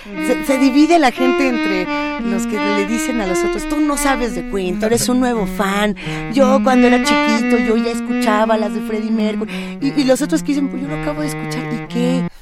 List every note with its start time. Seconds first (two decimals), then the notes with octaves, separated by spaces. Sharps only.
0.15 D#4
0.49 D4
1.17 F4
1.52 D#4
1.87 D4
2.22 A#3
2.56 D4
2.90 D#4
3.26 F4
3.60 D#4
3.94 D4
4.29 B3
4.64 G#3
4.99 G#3
5.33 F#3
6.02 D#3
6.36 G#3
6.71 B3
7.06 D4
7.40 B3
7.75 A#3
8.10 B3
8.44 A#3
9.14 G#3
9.48 F#3
9.82 D#3
10.17 F3
10.52 F#3
10.86 D#3
11.21 D#3
11.90 F3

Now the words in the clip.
se, se divide la gente entre los que le dicen a los otros, tú no sabes de Queen, tú eres un nuevo fan, yo cuando era chiquito yo ya escuchaba las de Freddie Mercury, y, y los otros que dicen, pues yo lo acabo de escuchar, ¿y qué?